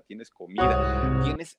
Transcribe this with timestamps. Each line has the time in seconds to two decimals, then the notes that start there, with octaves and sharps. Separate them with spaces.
0.58 C2 G#2 F#4 C#5 F#5 D#6
1.03 C3